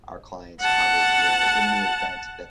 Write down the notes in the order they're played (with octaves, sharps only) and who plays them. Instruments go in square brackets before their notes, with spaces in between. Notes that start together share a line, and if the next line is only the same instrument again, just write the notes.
[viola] F#5 A5